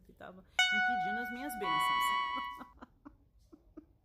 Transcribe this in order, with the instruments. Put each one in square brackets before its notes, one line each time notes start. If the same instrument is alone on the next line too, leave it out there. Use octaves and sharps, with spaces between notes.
[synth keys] F#5
[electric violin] B5 C#6